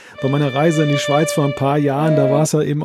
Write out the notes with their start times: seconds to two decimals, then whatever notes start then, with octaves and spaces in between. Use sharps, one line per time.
0.16 D5
1.96 A#3 E4 D#5